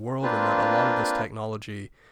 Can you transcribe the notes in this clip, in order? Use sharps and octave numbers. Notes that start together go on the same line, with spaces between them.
A#3 C4 D4 F4 B4